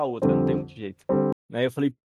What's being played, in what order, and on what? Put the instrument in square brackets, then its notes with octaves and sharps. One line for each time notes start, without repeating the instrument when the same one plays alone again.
[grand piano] F2 D3 G3 C4
D3 G3 C4